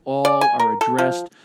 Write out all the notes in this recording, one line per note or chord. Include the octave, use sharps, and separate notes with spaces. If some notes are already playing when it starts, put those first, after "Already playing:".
D5
G#5
A#4
A4
F3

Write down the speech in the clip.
all are addressed